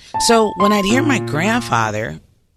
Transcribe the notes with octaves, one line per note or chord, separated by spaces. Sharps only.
A5
C6
A#2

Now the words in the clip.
So when I'd hear my grandfather